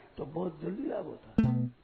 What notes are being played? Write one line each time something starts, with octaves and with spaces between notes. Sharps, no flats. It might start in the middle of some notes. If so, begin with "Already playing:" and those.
B2 A3 B3